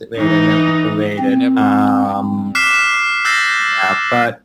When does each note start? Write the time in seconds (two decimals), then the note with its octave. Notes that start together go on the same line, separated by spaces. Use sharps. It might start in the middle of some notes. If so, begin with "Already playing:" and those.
0.18 E3 D#4
1.19 C4
2.55 D6 F6 F#6 B6 C7 E7
3.25 E6 F#6 G6 A6 A#6 C7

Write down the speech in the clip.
it weighed. I never weighed it. You never. Um, right. Yeah, but